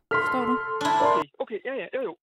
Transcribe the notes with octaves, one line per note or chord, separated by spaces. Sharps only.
A4 C6 F6 B6
D4 E4
A#4 D5 A5 C6